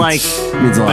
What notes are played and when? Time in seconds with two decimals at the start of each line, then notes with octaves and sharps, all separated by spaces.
0.23 E3
0.37 F#4
0.53 C#3
0.69 B3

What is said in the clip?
like, Means a lot.